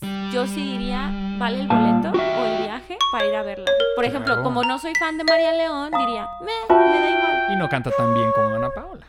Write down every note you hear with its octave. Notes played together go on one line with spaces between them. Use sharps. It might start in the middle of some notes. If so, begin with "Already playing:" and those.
G3
A#2 F5 A5
D#4 F#4 G4 E5
C#6
C#5
C#5
A#4
F6
A#5
B6
E5
F5 A#5 D#6
F4 F#4 B4 E5 G5 A5
C#5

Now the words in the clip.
yo sí diría, ¿vale el boleto o el viaje para ir a verla? Por ejemplo, Claro. como no soy fan de María León, diría, me, me da igual. Y no canta tan bien como Dana Paola.